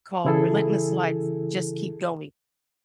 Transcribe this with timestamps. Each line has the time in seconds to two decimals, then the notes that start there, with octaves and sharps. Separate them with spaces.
0.25 C#3 E3 E4 G#4 A4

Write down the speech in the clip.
called Relentless Life, Just Keep Going